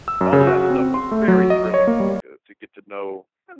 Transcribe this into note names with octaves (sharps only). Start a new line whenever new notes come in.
E6
F#2
C#3
F#4
C4
C6
A3
F#3
D#5
C#5
A#3
G3